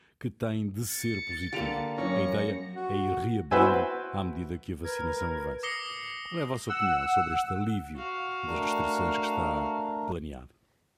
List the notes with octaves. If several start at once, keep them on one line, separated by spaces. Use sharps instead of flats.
A6 C#7
D3 A#3 G4 D7 F7
F#2 C#4 A#6 C#7
F#4
E4 F#4 B4 C5 E5 G#5
A#4 B4 G#6
D6 D#6 A#6 C7 C#7 G7
F#5 E6
F#4 F5
A3 D4 A#4